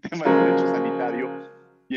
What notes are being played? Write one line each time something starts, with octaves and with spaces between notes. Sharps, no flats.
C#3 F3 F#3 G#3 A#3